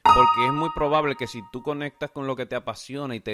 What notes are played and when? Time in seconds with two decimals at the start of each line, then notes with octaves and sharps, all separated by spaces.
0.06 A#5 D#6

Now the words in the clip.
Porque es muy probable que si tú conectas con lo que te apasiona y te